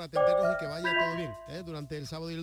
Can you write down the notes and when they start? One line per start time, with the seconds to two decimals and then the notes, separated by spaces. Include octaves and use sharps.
0.15 C5 D5 G5 D6
0.43 E5 F6
0.84 F4 B5 G6 G#6 B6 F7
0.96 E5 C6